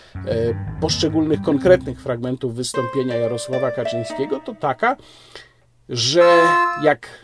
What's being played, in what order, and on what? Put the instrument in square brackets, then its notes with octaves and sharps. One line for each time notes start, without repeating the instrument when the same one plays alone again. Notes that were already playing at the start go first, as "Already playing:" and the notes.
[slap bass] F#2
D#3
G2
G#1
F2
D#2
G#2
G3
C4
C2
[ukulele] C5
D5
D5
E5
D#4
[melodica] F4 E6